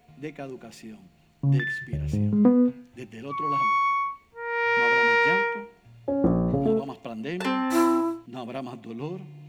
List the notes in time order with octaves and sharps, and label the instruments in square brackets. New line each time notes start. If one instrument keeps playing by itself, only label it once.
[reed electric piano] C#3
A6
D2
G#2
G#3
B3
[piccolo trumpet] C#6
A#4
[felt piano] C#4
A#1
C#3
A3
[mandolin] C4 A5
[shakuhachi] E4